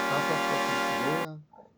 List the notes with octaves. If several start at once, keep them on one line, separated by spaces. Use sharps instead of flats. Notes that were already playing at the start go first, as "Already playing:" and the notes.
Already playing: G3 A#3 C#4 F4
C#5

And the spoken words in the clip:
Haferflocken, Soja.